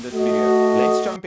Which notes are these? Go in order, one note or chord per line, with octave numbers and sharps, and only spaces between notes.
A3 F#4 D#5